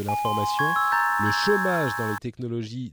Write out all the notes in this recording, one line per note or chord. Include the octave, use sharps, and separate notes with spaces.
G#5
C6
G#5
C#6 G#6
E6
A#5 G6 A6
A#5
G6 G#6
G6
G#6